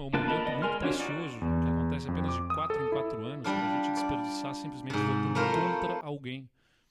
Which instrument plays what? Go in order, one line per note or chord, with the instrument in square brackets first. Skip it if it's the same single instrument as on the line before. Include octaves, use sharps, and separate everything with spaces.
[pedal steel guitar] D3 A#3 F4 A5 F#6
A#4 D#5 A5 B5
B3 D5 D#5
G#3 A#4 G#5 C6 F6
C#4 D4 F4 F#4 C#5
D#4 F#4 D5
[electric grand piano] E2
F2
D6
D#6
A4
E4
[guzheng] G3 D4 F4
D5
G#2 C3
A3 E4 F4 A#4 C5 C#5